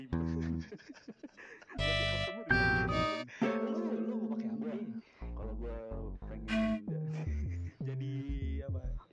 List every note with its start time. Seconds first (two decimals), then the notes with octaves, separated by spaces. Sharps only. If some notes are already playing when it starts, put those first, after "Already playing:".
0.13 E2
1.79 G1 D5 E5
2.50 A1 F2 B2 F#3 G4 G5 G6
2.89 D#4 D5 D#6
3.42 A3 A#3 G4 A4 C5 C#5
5.21 A#1
5.42 G#1
5.91 F#1
6.22 G#1
6.49 A3
6.88 D#3
7.27 D2
7.46 F2
7.81 C3
8.29 G#1
8.42 D2
8.69 F2
8.84 E1